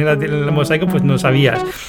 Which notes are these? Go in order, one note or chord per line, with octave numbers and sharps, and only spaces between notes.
G#3
E3
F#3
D#3
F#4